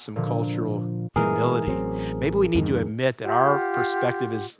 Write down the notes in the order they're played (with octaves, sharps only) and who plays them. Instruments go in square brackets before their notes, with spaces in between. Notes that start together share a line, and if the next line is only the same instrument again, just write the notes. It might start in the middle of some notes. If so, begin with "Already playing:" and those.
[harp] A#2 D3 F3
[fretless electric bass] A#2 E3 G#3 [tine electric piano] G#4 A#4
[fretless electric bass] A1 F#3 C4
F2 G#2 D#3
[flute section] F4 G4 F#5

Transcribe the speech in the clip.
some cultural humility. Maybe we need to admit that our perspective is